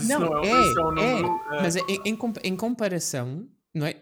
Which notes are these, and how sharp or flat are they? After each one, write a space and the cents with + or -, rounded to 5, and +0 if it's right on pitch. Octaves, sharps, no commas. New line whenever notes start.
E6 -25
A5 -5
C#6 -5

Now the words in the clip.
Isso não, é, isso é um número. eh, mas em, em, em comparação, não é?